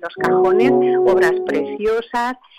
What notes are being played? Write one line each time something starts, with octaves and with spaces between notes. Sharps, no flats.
G#2 D#3 F#3 B3 F#4
C#3 B3
B2 G#3 B3
G#2 G#3 C#4 G#4